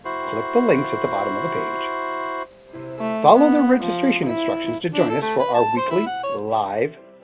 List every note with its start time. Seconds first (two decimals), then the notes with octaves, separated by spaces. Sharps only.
0.05 E4 F#4 C5
2.99 A3
3.35 B3
3.81 F3
4.25 E4
4.94 D4
5.09 A4
5.22 A3
5.39 B4
5.54 A5
5.77 C5
5.90 E4
6.06 F#5
6.23 C#5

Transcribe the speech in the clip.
click the links at the bottom of the page. Follow the registration instructions to join us for our weekly, live,